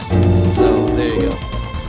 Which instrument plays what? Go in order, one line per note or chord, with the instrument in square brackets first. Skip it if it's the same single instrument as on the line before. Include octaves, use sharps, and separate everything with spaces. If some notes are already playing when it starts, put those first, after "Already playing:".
[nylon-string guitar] F#2 A#2 F3 D4
A2 A#3 D4 D#4 F#4 G4
C#4 A#4